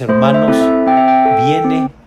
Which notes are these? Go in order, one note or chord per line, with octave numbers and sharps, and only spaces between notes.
A3 C5
E5
C4 E4 A4
E5
C4 G5
E5
G5
A4
C4